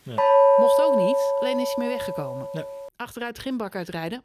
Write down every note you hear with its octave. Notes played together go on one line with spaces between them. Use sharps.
C#5 A5 B5